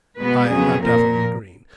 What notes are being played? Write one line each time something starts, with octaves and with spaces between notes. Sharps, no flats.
B2 G#3 B3 B4
F2 C#3 F#3 B3 G#4
A#2 F3 A#3 A#4